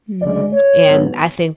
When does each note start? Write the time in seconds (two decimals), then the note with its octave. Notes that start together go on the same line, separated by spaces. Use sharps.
0.20 D2 C#3 G#3 D5
0.53 C#5
0.85 G#2 F#3 B3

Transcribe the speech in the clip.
Mm-hmm. And I think